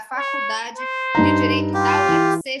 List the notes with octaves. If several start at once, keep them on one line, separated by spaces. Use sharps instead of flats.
C#5
C5
G2 D#4 A#5
F4 G4
E3